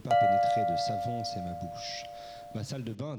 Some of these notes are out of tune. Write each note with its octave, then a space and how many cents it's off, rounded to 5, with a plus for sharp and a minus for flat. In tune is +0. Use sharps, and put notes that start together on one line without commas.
D5 +5 F5 +0